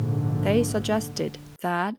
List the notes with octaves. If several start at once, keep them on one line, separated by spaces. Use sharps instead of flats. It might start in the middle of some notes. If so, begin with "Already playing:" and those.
Already playing: A#1 G#2 D3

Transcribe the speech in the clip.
They suggested that